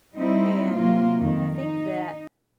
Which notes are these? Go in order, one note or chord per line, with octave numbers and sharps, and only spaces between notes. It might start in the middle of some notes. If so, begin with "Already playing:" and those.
G3 C4 D#4 E4
C3 F#3 A#3 F4
F2 D#3
D#4